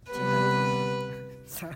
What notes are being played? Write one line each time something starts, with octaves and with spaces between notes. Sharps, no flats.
C3 G3 B3 B4